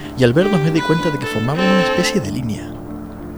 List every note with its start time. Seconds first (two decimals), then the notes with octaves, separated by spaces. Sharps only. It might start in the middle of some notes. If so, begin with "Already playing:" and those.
0.40 G4
0.76 B4
1.23 A4
1.54 C4 A4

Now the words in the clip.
y al vernos me di cuenta de que formaban una especie de línea.